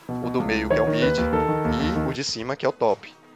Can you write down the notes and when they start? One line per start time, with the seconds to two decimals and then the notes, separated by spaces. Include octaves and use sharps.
0.09 B2
0.24 B2
0.39 C#2
0.55 C#2
0.70 D#3 C#5
0.87 D#3
1.02 D#2 B4
1.18 D#2
1.33 D#3 A4
1.48 D#3
1.65 D#2
1.80 D#2
1.96 D#3